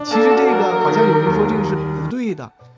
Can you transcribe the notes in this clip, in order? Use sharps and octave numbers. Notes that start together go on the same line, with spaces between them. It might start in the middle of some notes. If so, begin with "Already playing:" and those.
Already playing: D4
A#3 A4
F#4
F#3 A#4
F#3
D#3
G3
D#2
D#2
D#3
G3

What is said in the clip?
其实这个好像有人说这个是不对的，